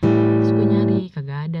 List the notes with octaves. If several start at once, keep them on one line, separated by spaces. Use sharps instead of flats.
A2 E3 G3